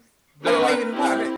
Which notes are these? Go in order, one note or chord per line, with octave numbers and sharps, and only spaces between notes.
C4 D4 A#4 B4
C4 E4 G4